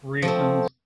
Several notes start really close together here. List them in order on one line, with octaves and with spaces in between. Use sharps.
F3 A3 C4